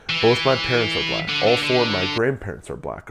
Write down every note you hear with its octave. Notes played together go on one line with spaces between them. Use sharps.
E3
D3
D3
D3